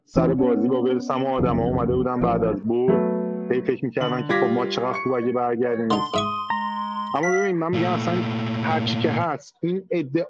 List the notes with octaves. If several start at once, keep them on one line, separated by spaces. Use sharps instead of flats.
E1 D2 E3 C#4
B3 C#4
F#1 B1 F2 C#3
A1 F3
F#3 A3 B3
D3 F#7
G3 F4 D6 G#6 A#6 B6
C#6 C#7
C#5
D3 D4 D#4 C6
G#2 E5 C#6 D#6
G#3 A#5
F5 B6
A#2 A3